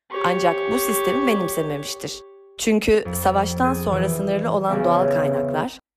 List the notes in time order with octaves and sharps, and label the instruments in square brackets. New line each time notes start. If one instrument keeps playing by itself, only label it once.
[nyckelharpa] G4 C#5
[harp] F2
G#4
E3
E2 C#3 E3